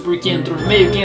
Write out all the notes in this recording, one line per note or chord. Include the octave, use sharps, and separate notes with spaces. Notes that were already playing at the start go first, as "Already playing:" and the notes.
C3 D#3
C2 B2 G#3 A6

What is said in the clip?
por quem entrou no meio, quem